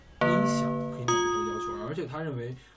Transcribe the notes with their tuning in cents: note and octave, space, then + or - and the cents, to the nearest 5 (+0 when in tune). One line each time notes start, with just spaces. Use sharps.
D3 -20 A#3 +0 B4 +0
F4 +20 D#6 +0